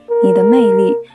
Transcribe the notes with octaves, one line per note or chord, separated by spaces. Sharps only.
A#4